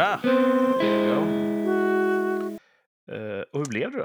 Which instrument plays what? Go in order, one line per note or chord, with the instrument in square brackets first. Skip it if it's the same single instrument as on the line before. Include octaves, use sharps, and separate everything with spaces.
[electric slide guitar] B3 C4 [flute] C5
[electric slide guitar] G#3 E4
[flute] F#4